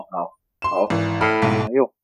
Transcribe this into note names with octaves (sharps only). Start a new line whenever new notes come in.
C6 E7
G#1 E3
A2 B5 F6
B1 G#2